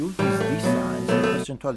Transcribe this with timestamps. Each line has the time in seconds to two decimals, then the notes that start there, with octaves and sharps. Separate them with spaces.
0.19 A2 E3 G3
0.40 A3
0.63 B2 F#3
1.08 B2 F#3 A3
1.23 A3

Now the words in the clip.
ultimi 10 anni le percentuali